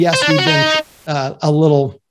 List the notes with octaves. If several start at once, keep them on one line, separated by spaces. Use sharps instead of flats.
C5
D4
C#5
F#4
D#4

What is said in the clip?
yes, we've been uh, a little.